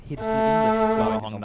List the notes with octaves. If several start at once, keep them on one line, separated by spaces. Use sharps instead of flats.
A3